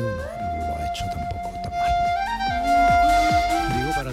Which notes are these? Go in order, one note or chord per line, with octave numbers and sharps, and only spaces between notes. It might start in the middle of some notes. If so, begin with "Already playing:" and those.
Already playing: C5
F5
F5
G5
A#5
G5
F5
F5
G5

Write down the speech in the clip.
uno lo ha hecho tampoco tan mal. Digo para